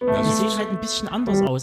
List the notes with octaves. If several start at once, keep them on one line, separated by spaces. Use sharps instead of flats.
B3
A3
G3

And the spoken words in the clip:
Na, die sie- sehen halt ein bisschen anders aus.